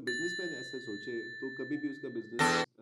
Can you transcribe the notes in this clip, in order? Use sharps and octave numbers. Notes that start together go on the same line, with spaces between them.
A6
E2 D4 A4 A#6